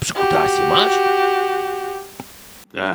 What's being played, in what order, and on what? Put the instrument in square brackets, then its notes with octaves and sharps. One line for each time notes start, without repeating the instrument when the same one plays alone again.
[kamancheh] F#4 G4